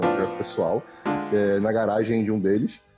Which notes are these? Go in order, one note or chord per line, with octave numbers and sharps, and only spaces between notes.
A2 F3 B3 D4 F4
D3 G#3 D4 F4